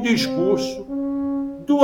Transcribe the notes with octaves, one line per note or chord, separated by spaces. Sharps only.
C4
C#4